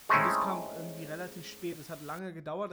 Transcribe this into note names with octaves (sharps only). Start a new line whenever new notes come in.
G#3 A3 C4 C#4 D#4 E4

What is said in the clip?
Und das kam irgendwie relativ spät. Es hat lange gedauert.